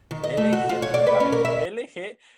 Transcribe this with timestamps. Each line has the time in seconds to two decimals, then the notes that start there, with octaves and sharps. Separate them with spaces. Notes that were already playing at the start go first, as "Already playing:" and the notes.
0.11 D#3
0.24 D#5
0.37 A3
0.53 F#4
0.69 F4
0.82 C#5
0.94 D5
1.07 B4
1.20 C#4
1.32 A#4
1.45 E5